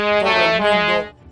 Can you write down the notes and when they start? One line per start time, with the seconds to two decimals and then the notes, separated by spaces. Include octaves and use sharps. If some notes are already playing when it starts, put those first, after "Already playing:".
Already playing: G#3
0.23 F#2 D#3 F#3 A3
0.59 G#3